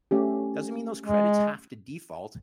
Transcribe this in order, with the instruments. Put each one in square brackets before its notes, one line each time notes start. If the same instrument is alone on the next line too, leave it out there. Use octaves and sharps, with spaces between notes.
[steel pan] A3 C#4 G4
[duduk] G#3